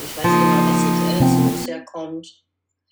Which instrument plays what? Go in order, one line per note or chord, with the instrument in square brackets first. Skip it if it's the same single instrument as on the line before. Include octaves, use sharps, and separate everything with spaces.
[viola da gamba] C#3 A#3 D#4 [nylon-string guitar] F3
[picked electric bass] C3 B3 C4